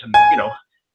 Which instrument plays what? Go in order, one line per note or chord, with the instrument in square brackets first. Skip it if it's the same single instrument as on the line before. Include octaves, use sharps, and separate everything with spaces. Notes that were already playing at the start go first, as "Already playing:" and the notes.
[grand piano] G#5